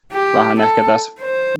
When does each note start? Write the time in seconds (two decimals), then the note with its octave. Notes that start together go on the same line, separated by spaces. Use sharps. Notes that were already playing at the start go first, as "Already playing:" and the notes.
0.12 G4
0.59 A4
1.22 C5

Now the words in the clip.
vähän ehkä tässä